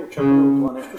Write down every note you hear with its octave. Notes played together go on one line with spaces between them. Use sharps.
C#3